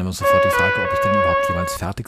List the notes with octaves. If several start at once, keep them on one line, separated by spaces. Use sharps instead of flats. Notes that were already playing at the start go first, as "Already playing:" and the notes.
C#5
B4
C#5